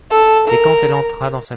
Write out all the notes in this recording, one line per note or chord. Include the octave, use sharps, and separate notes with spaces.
A4
A#4